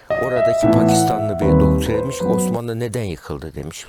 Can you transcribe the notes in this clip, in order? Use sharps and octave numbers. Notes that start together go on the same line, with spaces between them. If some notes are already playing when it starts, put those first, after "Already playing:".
D#5
E5
A2 E3 B3 E5
F#5
E5
D#2 D#3 G3 C4 B4
B4
C5
F#2 F#3 B3 B4